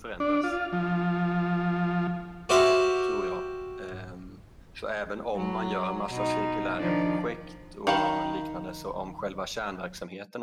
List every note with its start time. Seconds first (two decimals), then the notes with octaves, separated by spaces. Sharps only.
0.20 D4
0.44 F4
0.73 F3
2.49 F#4 G4 C5 E5 F5
5.35 F#3
6.12 B2 D#4
6.77 D#3 F3 D4
7.87 D#3 F5 A5 B5